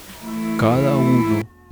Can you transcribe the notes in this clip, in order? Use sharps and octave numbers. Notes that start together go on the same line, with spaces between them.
E3 A3 E4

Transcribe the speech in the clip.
Cada uno